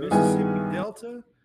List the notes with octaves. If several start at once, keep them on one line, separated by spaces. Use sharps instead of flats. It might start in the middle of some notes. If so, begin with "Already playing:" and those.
G2 D#3 G#3 B3 E4 G#5